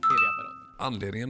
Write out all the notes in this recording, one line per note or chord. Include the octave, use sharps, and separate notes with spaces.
E6
D#6
E7